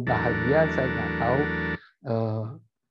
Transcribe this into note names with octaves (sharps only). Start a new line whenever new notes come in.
E2 F#3 A3 D4 A4 A#4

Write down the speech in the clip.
bahagia. Saya nggak tahu. Eh,